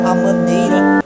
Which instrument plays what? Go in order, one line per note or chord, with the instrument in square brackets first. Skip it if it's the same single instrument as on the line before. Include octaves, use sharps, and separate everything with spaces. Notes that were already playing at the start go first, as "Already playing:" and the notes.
Already playing: [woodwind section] A2 F3 A#3
G2 D3 G3 A#3 D4